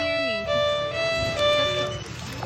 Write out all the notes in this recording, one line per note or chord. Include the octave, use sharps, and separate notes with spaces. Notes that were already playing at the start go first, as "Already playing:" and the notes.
Already playing: E5
D5
E5
D5